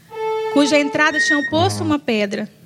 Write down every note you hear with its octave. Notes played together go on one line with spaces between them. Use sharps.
A4
A#6
G#2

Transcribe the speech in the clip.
cuja entrada tinham posto uma pedra.